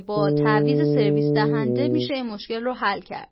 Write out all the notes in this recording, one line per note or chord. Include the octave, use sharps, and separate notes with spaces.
D3
B2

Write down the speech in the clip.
با تعویض سرویس دهنده میشه این مشکل رو حل کرد.